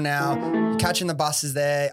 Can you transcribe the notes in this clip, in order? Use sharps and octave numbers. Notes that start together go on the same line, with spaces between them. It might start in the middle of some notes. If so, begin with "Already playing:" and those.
E3
A#3
E3
A3